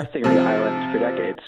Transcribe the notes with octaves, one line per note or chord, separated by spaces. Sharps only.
C3 F3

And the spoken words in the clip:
oppressing the island for decades.